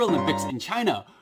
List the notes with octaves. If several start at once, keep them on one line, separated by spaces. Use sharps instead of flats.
G2 G3 C#4 F4 A#5
C6
A#5